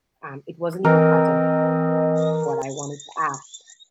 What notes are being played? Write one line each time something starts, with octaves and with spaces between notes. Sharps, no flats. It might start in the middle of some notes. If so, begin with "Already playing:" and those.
E3 C4 A#4 D#5